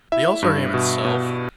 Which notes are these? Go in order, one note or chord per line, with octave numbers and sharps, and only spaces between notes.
E4 E5
G2
B2
B2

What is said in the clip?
The All Star game itself